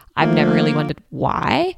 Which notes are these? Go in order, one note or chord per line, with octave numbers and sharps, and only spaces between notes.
F3 A3 A#3